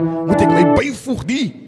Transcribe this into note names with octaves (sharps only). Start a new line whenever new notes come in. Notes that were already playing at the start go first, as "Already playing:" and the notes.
Already playing: E3
E3 D4
A4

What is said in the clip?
moet ek my byvoeg die